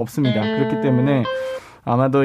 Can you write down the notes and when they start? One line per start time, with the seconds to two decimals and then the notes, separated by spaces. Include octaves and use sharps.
0.25 G#3
0.42 A3
1.25 C5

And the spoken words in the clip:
없습니다. 그렇기 때문에 아마도